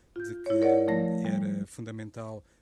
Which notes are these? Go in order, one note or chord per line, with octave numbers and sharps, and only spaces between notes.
F4 G6
E4 C#5
A#4 C#5 D5 F#5
F3 A3 A#6
G3